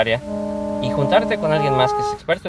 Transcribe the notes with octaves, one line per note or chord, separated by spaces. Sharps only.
G#3 D4
G#4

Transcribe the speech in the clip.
área y juntarte con alguien más que es experto